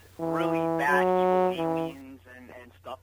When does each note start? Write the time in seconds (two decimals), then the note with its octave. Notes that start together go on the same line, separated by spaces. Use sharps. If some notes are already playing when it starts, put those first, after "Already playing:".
0.20 E3
0.89 F#3
1.57 E3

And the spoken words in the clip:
really bad, evil aliens and and stuff.